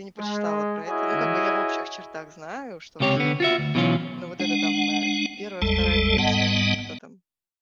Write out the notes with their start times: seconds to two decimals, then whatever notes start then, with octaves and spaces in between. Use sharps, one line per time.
0.18 G#3
0.88 E4 F#4 G#4 C#5 D#5
3.00 C#2 C3 G4 C#5
3.16 D3 B3
3.40 F4 F#4 E5
3.58 D2
3.75 B2 E3 F#3 C#4 F4
4.40 G#3 D4 F#5
5.62 A1 E2 G3 G#3 A4 A5
6.18 G#2 G3 B3 D#5 F#5 A5